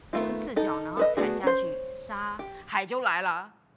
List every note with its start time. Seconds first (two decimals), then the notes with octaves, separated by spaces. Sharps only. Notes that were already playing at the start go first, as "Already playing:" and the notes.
0.13 D#3 A3 B3 F4
0.56 D#4 A4
0.97 A4 B4 D#5
1.17 A3 B3 D4 F#4 G#4
1.43 C#4 C5
2.39 G4